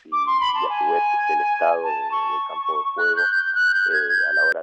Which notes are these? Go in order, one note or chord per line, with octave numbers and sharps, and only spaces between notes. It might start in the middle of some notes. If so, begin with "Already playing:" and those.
D6
C6
B5
A5
G#5
A5
C#6
F#6
G6
G6
F#6
G6
G#6
G6